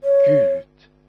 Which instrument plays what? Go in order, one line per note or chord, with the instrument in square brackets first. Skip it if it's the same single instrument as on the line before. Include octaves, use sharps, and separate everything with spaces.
[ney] C#5